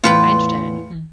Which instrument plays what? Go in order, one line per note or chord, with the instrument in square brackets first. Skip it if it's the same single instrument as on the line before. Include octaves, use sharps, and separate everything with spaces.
[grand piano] E2 A2 C#7 [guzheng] F4 B4 G5